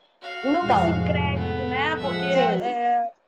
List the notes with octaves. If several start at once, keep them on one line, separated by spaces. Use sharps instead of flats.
F#4 F5
F1 A2 G#3
A3 B3
F3 G#3 E5 F#5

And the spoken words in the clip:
Então. Não sincrético, né? Porque é,